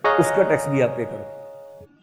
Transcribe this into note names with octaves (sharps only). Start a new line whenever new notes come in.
G#4 C#5 D#5 F5 A#5 F#6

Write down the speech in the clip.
उसका टैक्स भी आप पे करो।